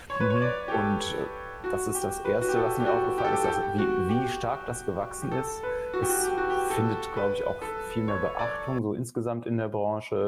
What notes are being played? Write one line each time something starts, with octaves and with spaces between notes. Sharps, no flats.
C#5
B4
C#5
D5
G4
A4
F#4
G4
B4
F#4
G4
A4
G4
F#4
G4
A4
G4
A4
G4
F#4
G4
G4
A4
B4
F#4
G4
F#4
G4
F#4
G4
A4
B4
A4
C#5
D5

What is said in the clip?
Mhm. und äh, das ist das Erste, was mir aufgefallen ist, dass wie, wie stark das gewachsen ist. Es findet, glaube ich, auch viel mehr Beachtung so insgesamt in der Branche.